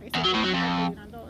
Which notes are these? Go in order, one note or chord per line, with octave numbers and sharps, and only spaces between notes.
E2
F#3
A2
F#3
F2